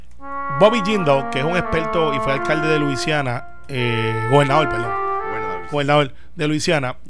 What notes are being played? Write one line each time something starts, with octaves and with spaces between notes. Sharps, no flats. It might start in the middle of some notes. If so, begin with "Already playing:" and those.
C#4
A#3
A3
F4
A4
F4
G4
A4